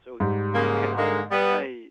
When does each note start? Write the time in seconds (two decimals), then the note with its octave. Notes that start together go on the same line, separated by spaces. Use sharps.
0.20 G#2 G3
0.54 C#3 A#3
0.98 D3 G#3 A#3
1.31 G3 B3